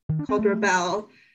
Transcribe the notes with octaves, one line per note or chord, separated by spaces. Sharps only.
D#3
D4
C4
A3